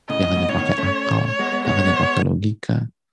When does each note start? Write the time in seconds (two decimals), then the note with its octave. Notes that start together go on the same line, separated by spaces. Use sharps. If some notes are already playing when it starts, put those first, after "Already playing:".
0.09 A2 C#3 D#5
0.23 A2
0.35 G#2 B2
0.48 A2 C#3 C#5
0.58 B2 D#3
0.78 A3 C#4
1.26 C#5
1.39 G#3 B3
1.52 G#3 B3
1.65 G#3 B3 C#5
1.84 G#3 B3